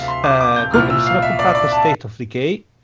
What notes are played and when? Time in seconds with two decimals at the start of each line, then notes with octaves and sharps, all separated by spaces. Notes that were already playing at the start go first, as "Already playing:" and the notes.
Already playing: D2 C3 A3 E5 F5
0.08 C6
0.24 D6
0.41 D6
0.56 G6
0.73 C2 A#2 F3 C4 E4 F6
0.90 E6
1.07 F5
1.22 E5
1.39 D5
1.55 D5
1.72 A5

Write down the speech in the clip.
Eh, comunque mi sono comprato State of Decay,